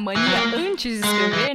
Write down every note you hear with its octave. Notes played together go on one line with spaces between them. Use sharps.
E3
F#3
A#3
G#3
E3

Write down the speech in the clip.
mania antes de escrever,